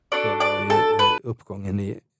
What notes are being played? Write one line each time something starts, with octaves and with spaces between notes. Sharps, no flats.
D4 F#4 A4 D5 D6
D5 D6
A4 A5
B4